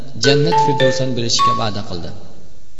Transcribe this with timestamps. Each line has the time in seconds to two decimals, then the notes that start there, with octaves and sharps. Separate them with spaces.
0.24 A4
0.52 A5
0.80 C5
1.39 C#6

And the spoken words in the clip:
jannat firdavsani berishga va'da qildi.